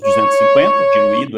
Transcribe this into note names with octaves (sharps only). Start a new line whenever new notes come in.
C#5